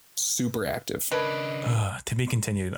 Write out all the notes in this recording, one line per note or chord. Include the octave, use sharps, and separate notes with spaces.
C#3 D4 A#4 B4 D#5 A5 G#6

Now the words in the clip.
Super active. Uh, to be continued.